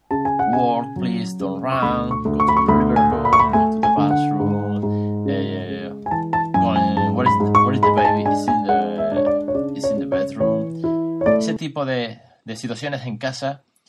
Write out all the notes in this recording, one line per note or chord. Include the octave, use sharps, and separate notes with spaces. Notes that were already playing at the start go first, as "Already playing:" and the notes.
C#3 A5
G#5
F#5
C#3 G#5
F#3
C#3
C#6
D2 B5
C#6
D2
C#6
B5
C#6
D2 B5
G#5
A3
B5
C#6
B5
A3 G#5
G#5
D3
F#5
G#2
G#2
C#3
G#3
G#5
E3 A5
A5
F#2 G#5
G#5
G#2 A5
B5
G#2
C#6
G#3 B5
G#5
A5
D4 G#5
G#5
G#3 F#5
E5
D4 C#5
D5
C#5
C#3 D5
C#5
C#3
C#5
E3 C#5
E4
C#5
A3 D5